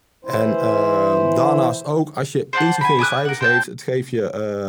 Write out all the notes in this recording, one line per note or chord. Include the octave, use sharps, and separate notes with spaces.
E3 E4 C5
C5 D5 F#5 A5
G#5 B5
D5 G#5 D#6 F#6
A#4 F#5
C5 G5 A5